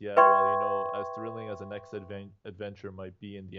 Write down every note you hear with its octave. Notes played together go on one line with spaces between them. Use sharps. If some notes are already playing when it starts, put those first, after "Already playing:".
B4 E5 G5 C6 C#6 G#6